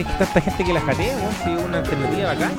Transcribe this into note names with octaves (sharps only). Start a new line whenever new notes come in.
G#5
F2 F#5
G#5
F2 F#5
A#5
C6
D#3 A#5
G#5
F#3
F#5
F2 F5
D#5
F2 C#5
G#4
G#4
D#3 F#4
F#3 D#4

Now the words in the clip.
hay tanta gente que la jatea, weón, si es una alternativa bacán,